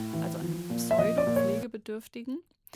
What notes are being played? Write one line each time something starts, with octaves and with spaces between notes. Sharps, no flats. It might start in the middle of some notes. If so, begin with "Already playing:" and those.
Already playing: A2
E3
F3
A#2
E5
F3 D#5
D5
A#2
C#5